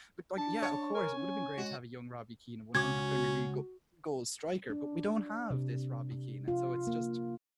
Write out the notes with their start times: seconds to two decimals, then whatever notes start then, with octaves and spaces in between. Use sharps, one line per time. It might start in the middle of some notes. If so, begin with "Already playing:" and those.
0.38 D4 A5
0.62 C#5
0.95 A#4 G#5
1.16 C#4
1.58 G#3 F#4
2.75 C#2 C#4 F#4 D6 G#6
4.70 D4
5.51 C3
6.48 F4
6.87 A#3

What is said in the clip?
But, like, yeah, of course, it would have been great to have a young Robbie Keane, a 100 Premier League go- goals striker, but we don't have this Robbie Keane. And so it's just